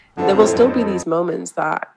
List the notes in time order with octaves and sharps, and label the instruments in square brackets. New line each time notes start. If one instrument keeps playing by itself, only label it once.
[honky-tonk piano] F2 F3 D4 A4 C5 [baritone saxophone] D3
[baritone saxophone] C3
A2
[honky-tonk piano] F2 F3 D4 A4 C5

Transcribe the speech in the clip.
there will still be these moments that